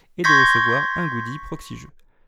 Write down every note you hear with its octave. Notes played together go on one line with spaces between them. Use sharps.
C6 C#6 G6 G#6 A#6 B6